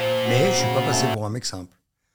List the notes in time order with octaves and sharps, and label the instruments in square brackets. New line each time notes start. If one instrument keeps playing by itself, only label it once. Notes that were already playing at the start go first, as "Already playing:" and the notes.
Already playing: [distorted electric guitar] A#2 [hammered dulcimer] F3 A#3
[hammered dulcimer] C4 F#4
C#3
A3 C#4